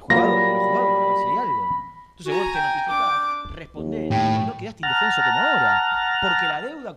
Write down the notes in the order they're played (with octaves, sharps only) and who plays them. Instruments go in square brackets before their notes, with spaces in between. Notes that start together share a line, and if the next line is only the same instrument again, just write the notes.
[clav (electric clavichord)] F#3 A#3 F4 [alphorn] G3 [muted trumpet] B5 [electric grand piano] A#6
[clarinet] F#4 [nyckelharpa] G#5 A#5
[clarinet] G5
[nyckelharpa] D4 D6
[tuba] D#2
[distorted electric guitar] A2 [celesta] G5
[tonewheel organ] F#5 A5 A#5 F6